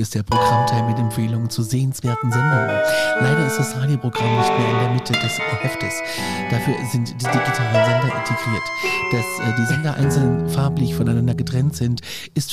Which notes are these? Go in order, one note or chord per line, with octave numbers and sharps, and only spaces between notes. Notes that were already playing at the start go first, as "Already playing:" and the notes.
A2 G3 F#4 B4 D5 G#5
A4
A#4 F#5
C3
D#4 F#5
A3
G3 A4
F#4
F5
A4 D#5 F#5 A#5 C6 C#7
E4 B4 B6 D#7
G2 B2 F#3 G#5 A5 B5
E3 A#3 D4 E4 G4 F#5
A#4 E5 B5
E4 G4 B5 C6 D#6 C7
F#3 F#4 D7 E7
F#5
B1 E2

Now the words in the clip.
ist der Programmteil mit Empfehlungen zu sehenswerten Sendungen. Leider ist das Radioprogramm nicht mehr in der Mitte des Heftes. Dafür sind die digitalen Sender integriert. Dass äh, die Sender einzeln farblich voneinander getrennt sind, ist